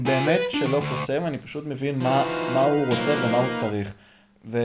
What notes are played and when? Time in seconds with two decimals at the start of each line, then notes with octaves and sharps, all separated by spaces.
0.06 F4 G#5
0.27 B4
0.54 D4
0.66 D#3
0.81 D2
2.01 E3 F3 D#4 F#4 B4 F5
2.92 C2 F3 F#3 A#3